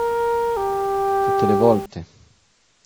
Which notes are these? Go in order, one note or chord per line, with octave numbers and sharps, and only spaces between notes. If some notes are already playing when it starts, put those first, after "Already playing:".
Already playing: A#4
G4